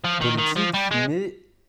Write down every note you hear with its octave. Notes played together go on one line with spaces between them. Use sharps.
F3
D#3
D#3
F3
G3
G#3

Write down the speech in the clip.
Politique, mais